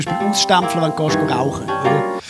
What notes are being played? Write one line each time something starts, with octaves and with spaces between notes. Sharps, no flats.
F3 C4
G3
A#3 C4 E4
G2 D#3 E3
C#4 D4 G4
F#3 G3 A#3 F4